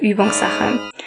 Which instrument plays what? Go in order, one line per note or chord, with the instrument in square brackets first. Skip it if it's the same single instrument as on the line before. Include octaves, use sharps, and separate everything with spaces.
[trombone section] G#2 [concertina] A3 D4 C#5 [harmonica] D5 [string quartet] B5 D#6 F6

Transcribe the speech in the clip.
Übungssache.